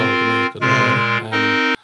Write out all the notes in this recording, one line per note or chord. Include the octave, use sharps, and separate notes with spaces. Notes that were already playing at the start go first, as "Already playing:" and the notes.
Already playing: C4 F4 A#4
A#2 G#3 F4 A#4
C4 D#4 A#4 D#5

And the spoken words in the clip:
call to make. To do, yeah. right. Um,